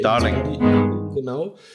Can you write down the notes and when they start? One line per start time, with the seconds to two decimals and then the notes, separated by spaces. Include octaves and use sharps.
0.19 E2 C3 F3 G#3
0.61 G2 D#3 G#3 B3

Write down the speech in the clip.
Darling. Buddy, Darling, genau,